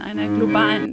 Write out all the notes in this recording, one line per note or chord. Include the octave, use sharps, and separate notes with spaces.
G#2 D#4
D#4
D#4
C#3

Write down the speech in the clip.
einer globalen